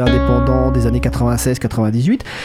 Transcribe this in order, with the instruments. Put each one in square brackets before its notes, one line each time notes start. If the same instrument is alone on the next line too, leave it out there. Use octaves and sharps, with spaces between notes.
[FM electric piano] C2 [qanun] C#4